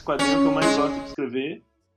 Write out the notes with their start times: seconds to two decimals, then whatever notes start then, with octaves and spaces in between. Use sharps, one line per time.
0.19 C#4
0.62 G#3